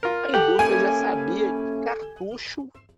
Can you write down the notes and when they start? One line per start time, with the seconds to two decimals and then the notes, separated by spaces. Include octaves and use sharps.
0.03 F4 A#4
0.34 G4 A4 F#5 G5
0.59 A#3 C#4 E4 G#5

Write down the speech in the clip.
a indústria já sabia que cartucho